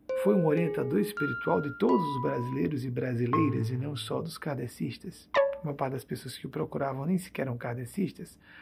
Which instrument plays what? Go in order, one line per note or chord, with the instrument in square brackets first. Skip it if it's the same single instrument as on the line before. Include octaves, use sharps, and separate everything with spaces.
[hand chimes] C5
G#4
F6
B5
[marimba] A2
[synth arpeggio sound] C#5 D5 A5 B5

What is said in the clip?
foi um orientador espiritual de todos os brasileiros e brasileiras, e não só dos kardecistas. Uma parte das pessoas que o procuravam nem sequer eram kardecistas,